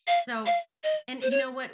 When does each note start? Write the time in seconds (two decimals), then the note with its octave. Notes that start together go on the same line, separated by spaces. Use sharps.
0.08 F5
0.46 F5
0.84 D#5
1.22 C5
1.31 C#5